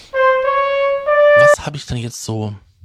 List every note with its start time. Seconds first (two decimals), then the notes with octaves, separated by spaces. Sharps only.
0.14 C5
0.45 C#5
1.07 D5